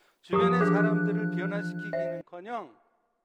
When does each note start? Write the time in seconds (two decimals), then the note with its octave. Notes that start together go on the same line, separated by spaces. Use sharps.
0.33 F3 F#3 G4 A#4 A#5 D#6
0.61 E3 D4 G#4 F5 F#6
1.93 C5 E5